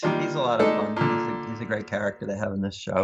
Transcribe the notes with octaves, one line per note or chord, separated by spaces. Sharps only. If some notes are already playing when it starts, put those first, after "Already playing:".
D#3 G3 A#3 D4 F4
G#3 A3 D4 D#4 A4
A#2 D3